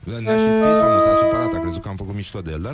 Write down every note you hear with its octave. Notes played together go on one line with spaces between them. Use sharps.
A3
D#5
E4